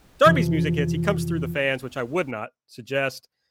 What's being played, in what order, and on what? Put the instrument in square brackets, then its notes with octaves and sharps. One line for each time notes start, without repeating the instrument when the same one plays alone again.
[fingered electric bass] F2 C3 E3 F3